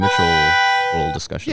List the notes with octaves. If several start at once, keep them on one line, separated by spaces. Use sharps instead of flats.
B4 G5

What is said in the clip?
Mitchell little discussion.